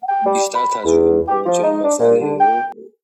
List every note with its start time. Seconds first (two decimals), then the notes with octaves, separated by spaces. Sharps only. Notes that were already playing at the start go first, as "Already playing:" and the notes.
0.09 G5
0.26 G3
0.56 B5
0.85 E2
1.29 G4
1.46 F3
1.64 D#4
1.85 D4
2.00 A#2
2.22 D3
2.41 G5